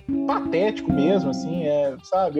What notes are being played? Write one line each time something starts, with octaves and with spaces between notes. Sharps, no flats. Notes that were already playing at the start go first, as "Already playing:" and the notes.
C#4 E4
E4
F#3 G3 C4 D#4 F5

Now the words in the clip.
patético mesmo, assim, é, sabe?